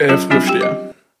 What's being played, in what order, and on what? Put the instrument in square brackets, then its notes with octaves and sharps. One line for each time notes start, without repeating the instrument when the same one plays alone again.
[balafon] F#3 C#4 F4
F#3 G3 C4 D4 F4
G4 G5
D#5 D6